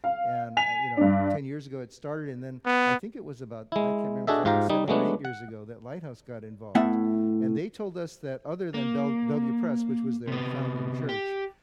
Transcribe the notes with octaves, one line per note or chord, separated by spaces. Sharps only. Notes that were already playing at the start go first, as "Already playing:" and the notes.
F5
G#5 B6 F7
G2 D4
B3
G#3 E4
D4 F#4 G#4 A4 D#5 E5
G#2 F4 G4 F5 A#5
G3 D#4
F#3 G#3 A3 B3 D4
F#5
A2 B3 E5 F#5
A#3
C3 B3
G4